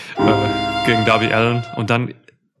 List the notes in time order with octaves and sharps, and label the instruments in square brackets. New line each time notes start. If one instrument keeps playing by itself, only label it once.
[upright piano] C2 G#2 G4 [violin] F5